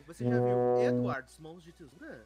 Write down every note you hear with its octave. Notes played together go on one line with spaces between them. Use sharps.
B2